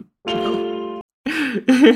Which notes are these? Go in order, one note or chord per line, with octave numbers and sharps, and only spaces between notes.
G3 A3 F4 F7 G7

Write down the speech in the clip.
no.